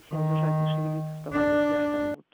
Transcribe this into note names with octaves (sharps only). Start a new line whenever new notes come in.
D#3
D4